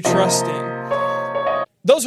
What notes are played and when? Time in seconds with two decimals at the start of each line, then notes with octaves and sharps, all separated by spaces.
0.05 C3 F3 A#3 D#5
0.91 C#5
1.35 C#5
1.47 D#5